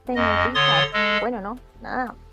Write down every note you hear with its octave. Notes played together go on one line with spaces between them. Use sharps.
F2 D#5
D3 C#5 C6 D#6 A6
G#3 A4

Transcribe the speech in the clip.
Señoritas, bueno, no, nada.